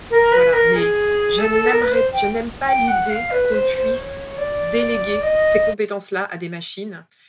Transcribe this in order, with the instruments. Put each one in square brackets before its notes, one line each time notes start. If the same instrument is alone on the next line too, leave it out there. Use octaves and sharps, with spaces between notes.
[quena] A#4
B4
A#4
G#4
A4
A4
A4
A#4
B4
C5
G5
G5
F#5
F5
B4
C5
C5
C#5
D5
D#5